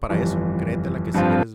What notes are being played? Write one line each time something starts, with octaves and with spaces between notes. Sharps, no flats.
G1 F2 E3 G3
G2 F3 C4 F4